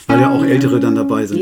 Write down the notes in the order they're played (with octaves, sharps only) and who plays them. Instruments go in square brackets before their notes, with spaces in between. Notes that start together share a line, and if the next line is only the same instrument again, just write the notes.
[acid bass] C#4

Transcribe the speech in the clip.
Weil ja auch? Ältere dann dabei sind.